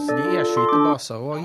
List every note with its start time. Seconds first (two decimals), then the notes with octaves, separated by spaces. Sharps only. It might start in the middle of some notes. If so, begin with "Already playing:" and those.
Already playing: D4
0.08 A4 D5
0.25 F4
0.41 A4
0.57 A4 C6
0.69 D6
0.73 D4